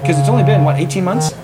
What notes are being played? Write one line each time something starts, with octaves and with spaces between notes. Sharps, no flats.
C#3
D#3